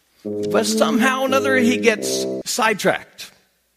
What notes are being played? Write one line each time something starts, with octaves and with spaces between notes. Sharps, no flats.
G#2
A3
G#2
C2